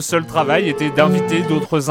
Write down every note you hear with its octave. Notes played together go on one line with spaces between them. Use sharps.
A#2
F3
A#3 G#4
A#3
A#2 A4
F#3
F#3 A4
A#2
A#3
F#3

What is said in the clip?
seul travail était d'inviter d'autres